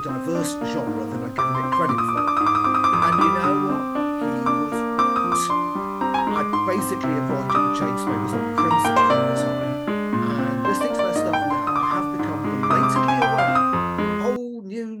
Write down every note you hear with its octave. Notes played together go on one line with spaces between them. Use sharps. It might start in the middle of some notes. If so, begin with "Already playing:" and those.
Already playing: D#6
C4
D4
A#3
G#2
C4
C3 D6
C6
C4
C6
A#2 D6
D#6
D6
D4 D#6
D6
G#2 D#6
D6
D#6
C4 D6
D#6
D6
F2 D#6
D6
D#6
G3 D6
D3 D#6
C4
D4
A#3
D4 D6
A#3
C4 D6
D#6
F3
D6
D4 C6
G3
C4 A#5
G#5
A#5
G#3
D6
G#2 C6
C4
C3
G3
D6
D4 D#6
G3
G#2
A#3
G#2 D6
A#5
A#3 G5
C5
C3 D5
D4
D4
G#3
A#2
C4
D4 C5
D5
A#3
D5
G#2 D#5
G5
D4
C6
D3 D#6
D6
C6
D4 D6
G#2
G#3
D6
C3 D#6
D6
C4 C6
G#5
C3 G5
F5
C4
D#6
F2
G#3